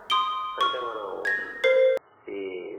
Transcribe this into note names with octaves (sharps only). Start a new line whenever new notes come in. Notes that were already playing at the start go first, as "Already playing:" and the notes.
C6 D#6 D7 G7
C#6 F6
G#6 A#6
A#4 C5 C7